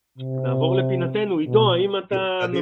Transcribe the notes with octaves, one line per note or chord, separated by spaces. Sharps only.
C3
B2